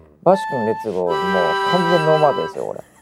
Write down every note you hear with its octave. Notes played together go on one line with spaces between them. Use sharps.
A5
G4 B5 E6 G6